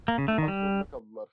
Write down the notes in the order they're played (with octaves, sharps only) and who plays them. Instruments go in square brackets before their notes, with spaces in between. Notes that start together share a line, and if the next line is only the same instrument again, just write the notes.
[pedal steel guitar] A#3
C#3
A3
D#3
G3